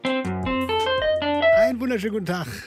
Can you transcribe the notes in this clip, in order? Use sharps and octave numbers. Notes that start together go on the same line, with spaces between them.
C4
F#2
C4
A4
C5
D#5
D4
E5